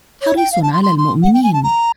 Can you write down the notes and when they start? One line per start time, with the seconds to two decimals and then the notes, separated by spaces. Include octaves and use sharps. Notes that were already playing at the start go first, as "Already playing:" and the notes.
0.22 C#5
0.37 G5
0.52 F5
0.63 A5
0.73 C6
0.83 C6
0.98 C6
1.23 F#5
1.34 G5
1.43 G#5
1.53 A5
1.63 A#5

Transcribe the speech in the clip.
حريص على المؤمنين